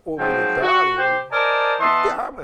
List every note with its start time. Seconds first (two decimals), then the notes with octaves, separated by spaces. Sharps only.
0.18 G#2 F3 F#3 C4 G5 A5
0.62 F#4
0.98 G4 C5
1.32 A#4 C5 D5 D#5 G#5 A5
1.80 E3 B3 D#5 A5 C6